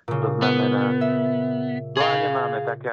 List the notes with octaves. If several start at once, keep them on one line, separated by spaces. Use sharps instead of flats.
A#2 C#3
B3
E5
G#4 F5